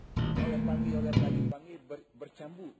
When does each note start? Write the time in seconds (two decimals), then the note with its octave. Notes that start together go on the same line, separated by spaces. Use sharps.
0.16 D#1 A1
0.35 D#1 E2 A3 A#3
1.16 A#2 C#3 E3 G#3